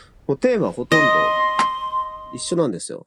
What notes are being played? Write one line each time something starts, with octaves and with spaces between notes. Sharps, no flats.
D#5 C6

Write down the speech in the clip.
もうテーマはほとんど一緒なんですよ。